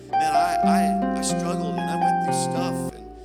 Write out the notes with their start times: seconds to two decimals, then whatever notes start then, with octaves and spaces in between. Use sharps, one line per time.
0.13 G5
0.34 F5
0.63 G3
1.02 C4
1.29 F3
1.78 G#5
2.01 G5
2.28 C3
2.56 C4